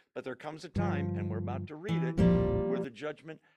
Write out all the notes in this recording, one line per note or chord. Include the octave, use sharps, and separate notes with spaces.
G2 D3 F3
E3
D1 A#1 F2 F3 G3 A#3